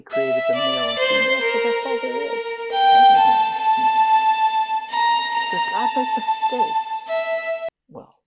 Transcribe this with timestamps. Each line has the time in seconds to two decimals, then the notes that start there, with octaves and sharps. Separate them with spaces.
0.11 E5
0.55 D5
0.99 C5
1.43 A#4
1.86 A#4
2.72 G5
3.17 A5
3.59 A5
4.89 A#5
5.34 A#5
5.76 A5
7.07 E5